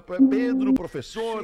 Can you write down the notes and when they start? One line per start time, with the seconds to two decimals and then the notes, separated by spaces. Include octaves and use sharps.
0.20 C4